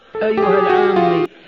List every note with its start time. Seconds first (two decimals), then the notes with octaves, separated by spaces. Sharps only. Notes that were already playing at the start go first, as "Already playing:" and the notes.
0.15 A4
0.37 G4
0.43 G#4
0.70 F#4
0.96 F4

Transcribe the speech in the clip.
أيها العامي.